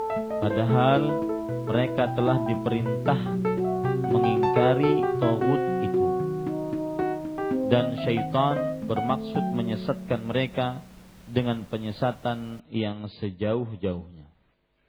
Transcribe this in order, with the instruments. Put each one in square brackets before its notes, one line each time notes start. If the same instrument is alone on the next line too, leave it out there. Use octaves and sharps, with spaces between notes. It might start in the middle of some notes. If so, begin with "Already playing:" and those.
Already playing: [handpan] A4
[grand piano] E5
[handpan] A3
[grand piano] D#5
[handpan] E4
[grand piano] C5
[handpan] A3 [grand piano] A4
[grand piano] B4
[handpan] E4
[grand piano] B4
[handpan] E4
[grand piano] A4
[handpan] B2 [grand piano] B4
[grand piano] A4
[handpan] E4
[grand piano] B4
[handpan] B2
[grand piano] G5
G5
[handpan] E4 [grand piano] A5
[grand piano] G5
[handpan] A3
[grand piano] F#5
[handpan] B2
[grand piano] B4
[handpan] F#3 [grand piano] A4
[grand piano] G4
[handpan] F#3
[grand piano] A4
[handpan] F#4
[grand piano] E5
[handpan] C3 [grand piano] G4
[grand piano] F#5
[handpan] F#4
[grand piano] G5
[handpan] F#4
[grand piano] A5
A4
[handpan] F#4 [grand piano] B4
[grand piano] A4
[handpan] F#4
[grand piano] G4
[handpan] C3
[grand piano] E4
[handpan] C4 [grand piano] F#4
[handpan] F#3
F#4
D#3
D#4
D#4
[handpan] D#4 [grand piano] F#4
[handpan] D#4
[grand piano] G4
[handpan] C4
[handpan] D#3 [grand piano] D#5
[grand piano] E5
[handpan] D#3
[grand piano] F#5
[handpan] D#3
[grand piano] E5
C5
[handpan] C4 [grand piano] D#5
[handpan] A3
[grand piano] F#5
[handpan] A3
[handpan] F#3 [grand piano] G5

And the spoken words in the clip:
padahal mereka telah diperintah mengingkari tagut itu. Dan syaitan bermaksud menyesatkan mereka dengan penyesatan yang sejauh-jauhnya.